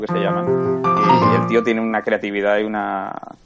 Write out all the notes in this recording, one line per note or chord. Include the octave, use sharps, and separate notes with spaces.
F3
F3
C3
C3
F3 D6
D6
F3
A#5
A#2 C6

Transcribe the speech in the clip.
que se llaman. Y, el tío tiene una creatividad y una...